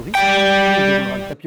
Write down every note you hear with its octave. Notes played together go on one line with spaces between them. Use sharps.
G3 G5